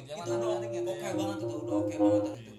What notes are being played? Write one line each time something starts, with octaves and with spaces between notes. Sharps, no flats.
A#2
G#2
A#2
G#2
G#2